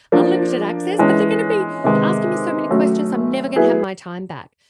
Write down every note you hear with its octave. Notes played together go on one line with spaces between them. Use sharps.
F3 A#3 D4
E3 G#3 C#4
C3 D#3 G#3 B3
F#3 A3 C#4
F#3 B3 E4 G#4 B4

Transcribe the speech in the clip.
Unlimited access, but they're going to be asking me so many questions. I'm never going to have my time back.